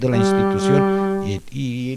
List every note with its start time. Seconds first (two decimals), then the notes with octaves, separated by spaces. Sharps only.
0.13 G3
0.61 G3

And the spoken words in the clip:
de la institución. Y,